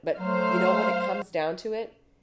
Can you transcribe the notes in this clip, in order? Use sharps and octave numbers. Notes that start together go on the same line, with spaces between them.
F#3 A3 C5 F5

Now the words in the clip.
But you know, when it comes down to it,